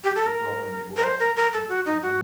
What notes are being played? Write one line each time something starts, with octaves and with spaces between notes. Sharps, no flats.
G4
A4
A#4
A#4
C5
A#4
A#4
A4
F#4
D#4
F#4